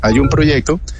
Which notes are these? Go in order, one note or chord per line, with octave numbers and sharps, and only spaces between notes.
F2
A#2
G#2
C#3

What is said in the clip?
Hay un proyecto